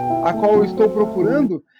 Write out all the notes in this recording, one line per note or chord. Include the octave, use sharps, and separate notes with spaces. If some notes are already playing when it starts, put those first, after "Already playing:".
Already playing: B2 G5
E4
A3
F#3
C4
A3
E3